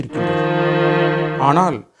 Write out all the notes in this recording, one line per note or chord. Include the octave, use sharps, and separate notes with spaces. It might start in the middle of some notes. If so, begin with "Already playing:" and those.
D#3 F3